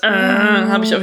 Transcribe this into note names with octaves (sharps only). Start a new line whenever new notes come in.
A3
B3
A3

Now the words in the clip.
äh, habe ich auf